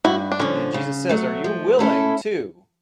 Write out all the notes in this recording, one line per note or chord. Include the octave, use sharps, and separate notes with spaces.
G2 E4 F#4
D4
D3 F3 C#4
C#3
F#3 A3
F3
A3 C#4 E4 A4